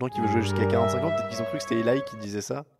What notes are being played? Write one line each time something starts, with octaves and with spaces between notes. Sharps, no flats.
G2 G3 G#4
A#4
E5
E5
C#5
C#5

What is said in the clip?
temps qu'il veut jouer jusqu'à 45 ans. Peut-être qu'ils ont cru que c'était Eli qui disait ça?